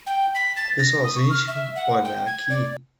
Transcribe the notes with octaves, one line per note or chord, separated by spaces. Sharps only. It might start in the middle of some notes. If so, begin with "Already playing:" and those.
G5
B6
A6
A#6
D#6
C#6
F6
E5
F#5
G5
G#6
D5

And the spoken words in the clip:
Pessoal, se a gente olhar aqui,